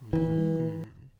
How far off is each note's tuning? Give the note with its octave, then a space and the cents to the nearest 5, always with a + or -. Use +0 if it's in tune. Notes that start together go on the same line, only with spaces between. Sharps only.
E3 -25